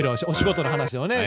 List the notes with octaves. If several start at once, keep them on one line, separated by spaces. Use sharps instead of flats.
D#5
B4 C5 F5 F#5
E4 A#4 B5